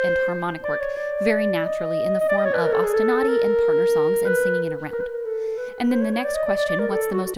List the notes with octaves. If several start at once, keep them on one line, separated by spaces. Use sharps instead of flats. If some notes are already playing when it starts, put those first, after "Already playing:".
Already playing: C5
D5
C#5
D5
D#5
D#5
D5
D#5
C#5
B4
A#4
A4
G#4
A4
A#4
B4
A#4
B4
A#4
A4
B4
C5
C#5
C#5
D5
D#5
D5
D5
D5
A#4
A4
F#4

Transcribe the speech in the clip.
and harmonic work very naturally in the form of ostinati and partner songs and singing in a round. And then the next question what's the most